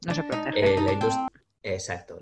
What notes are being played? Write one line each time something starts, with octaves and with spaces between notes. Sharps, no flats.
D4
D#4
D4
D#4
D4
C4